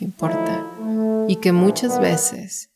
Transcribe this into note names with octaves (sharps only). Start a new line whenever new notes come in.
D#3 F3 F#3 A3 D#4 E4
A3
A#2 D3 E3 F3
A#2 D#3 G3 A#3 B3